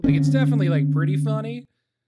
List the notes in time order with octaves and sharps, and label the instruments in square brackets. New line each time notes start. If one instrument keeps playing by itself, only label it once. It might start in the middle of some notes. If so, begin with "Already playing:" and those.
[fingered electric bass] D3 C4 C#4